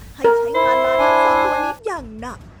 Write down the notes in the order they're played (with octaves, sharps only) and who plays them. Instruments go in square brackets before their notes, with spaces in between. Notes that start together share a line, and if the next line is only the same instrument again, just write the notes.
[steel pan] A#4
[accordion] E4 [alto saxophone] C5
[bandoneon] D4 G#5